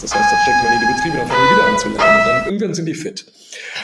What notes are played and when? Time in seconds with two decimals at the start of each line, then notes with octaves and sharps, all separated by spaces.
0.11 G#5
1.30 B4
1.98 E5